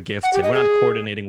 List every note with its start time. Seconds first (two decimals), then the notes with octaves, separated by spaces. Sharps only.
0.23 F#5
0.33 G4
0.43 D#5
0.53 G#4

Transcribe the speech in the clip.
gifts. We're not coordinating